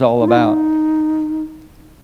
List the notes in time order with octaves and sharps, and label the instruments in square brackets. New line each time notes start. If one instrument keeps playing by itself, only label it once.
[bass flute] D#4
F4
D#4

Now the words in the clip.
all about.